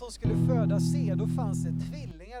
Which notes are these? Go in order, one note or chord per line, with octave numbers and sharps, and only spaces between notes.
B2 E3